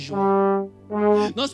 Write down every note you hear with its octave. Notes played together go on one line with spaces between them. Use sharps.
G3
G#3